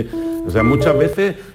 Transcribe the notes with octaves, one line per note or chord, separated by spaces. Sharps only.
E4
C#2 D#4 A4 D6 C7
B1 C3 G#4 D5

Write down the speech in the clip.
¿eh? O sea, muchas veces